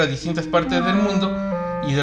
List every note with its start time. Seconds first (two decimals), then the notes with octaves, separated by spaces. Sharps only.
0.22 D#4
0.65 C4
0.80 A#3
0.94 G3
1.52 F3